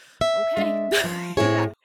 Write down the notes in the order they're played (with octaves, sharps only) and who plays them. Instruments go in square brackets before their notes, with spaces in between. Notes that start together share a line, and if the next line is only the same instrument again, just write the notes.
[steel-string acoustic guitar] E5
[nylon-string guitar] G#3 D4
F3
[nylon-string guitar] A2 E4 G#4 [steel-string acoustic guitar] C4 C#5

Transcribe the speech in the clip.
okay Yeah.